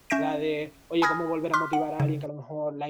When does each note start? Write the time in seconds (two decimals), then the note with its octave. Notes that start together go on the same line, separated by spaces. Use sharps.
0.10 C#4 E5 G6 A#6 D7
1.02 G#5 B5 D#6 F6 G#6 A#6
1.54 C6 D6 F6 F#6 B6
1.73 F#5
2.00 C#3